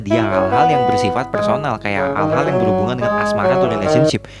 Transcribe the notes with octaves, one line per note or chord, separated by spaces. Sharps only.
E4
C#4
B3
B3
G#3
C#3
D#3
E3
F#3
G#3
F#3
F#3
E3
D#3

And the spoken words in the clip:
dia hal-hal yang bersifat personal kayak hal-hal yang berhubungan dengan asmara atau relationship.